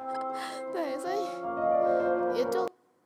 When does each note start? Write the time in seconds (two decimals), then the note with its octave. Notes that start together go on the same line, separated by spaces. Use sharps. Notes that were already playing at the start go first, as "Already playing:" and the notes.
Already playing: C4 E4
0.11 C5
0.29 C5
0.49 C5
0.67 E4
0.87 C#4
1.05 F3
1.25 C#4
1.43 A#3 F5
1.57 F3 D#5
1.71 D5
1.81 A#3 C5
2.00 F3 C5
2.14 A#3 C5
2.28 B4
2.38 C#4 A#4